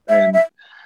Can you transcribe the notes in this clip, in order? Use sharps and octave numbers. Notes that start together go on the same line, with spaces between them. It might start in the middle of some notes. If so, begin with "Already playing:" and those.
E5
E5